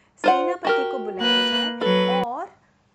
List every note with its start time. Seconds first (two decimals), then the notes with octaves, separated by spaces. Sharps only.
0.24 F4 C5 F#5
0.65 F#4 G4 A#4
1.20 A#3 B4 F#6
1.81 F#3 A4 B4